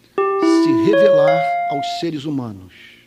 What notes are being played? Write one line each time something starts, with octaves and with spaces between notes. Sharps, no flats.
G4
E4
C#5
F5